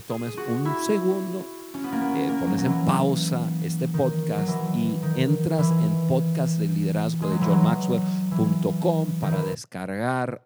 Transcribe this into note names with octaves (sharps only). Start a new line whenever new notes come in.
G#4
F#4
E4
C#4
B3
A#3
B3
A#3
F#3
F#3
E3
D#3
F#3
E3
D#3
E3
G#3
F#3
E3
F#3
E3
D#3
E3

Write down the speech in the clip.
tomes un segundo, eh, pones en pausa este podcast y entras en podcast de liderazgo de johnmaxwell.com para descargar